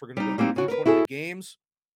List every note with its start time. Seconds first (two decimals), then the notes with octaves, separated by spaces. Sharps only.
0.17 G3 D#4
0.38 G3 A#3 C4 D4 D#4
0.56 C#3 F#4
0.68 A#4 B4
0.86 E4 F#4 G#4 A4